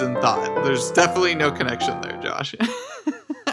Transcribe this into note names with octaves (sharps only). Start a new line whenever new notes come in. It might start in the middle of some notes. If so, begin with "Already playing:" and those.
Already playing: G2 D5 E5
G2 C5
A4
E3 B4
F2 F5
F2
F3 G5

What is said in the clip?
and thought. There's definitely no connection there, Josh.